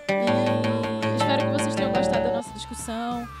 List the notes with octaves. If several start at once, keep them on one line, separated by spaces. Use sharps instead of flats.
G3
A2
A2
A2
A2
A2
G3 A4
A2
A2
G3
F#3
F#3